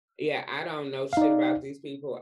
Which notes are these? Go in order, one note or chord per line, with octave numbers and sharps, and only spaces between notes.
D#4 D5 F5